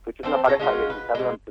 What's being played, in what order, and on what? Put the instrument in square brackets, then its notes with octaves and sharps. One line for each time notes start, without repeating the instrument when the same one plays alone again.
[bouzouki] E3 C4 A4 C5
G#4 A4 C#5 A#5
G#3 C#4 F4 F#4
B4
B2 G#3